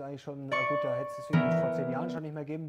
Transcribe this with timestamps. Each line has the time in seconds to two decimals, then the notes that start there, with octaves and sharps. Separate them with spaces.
0.51 D5 C#6 C#7
1.33 E3 B3 A#4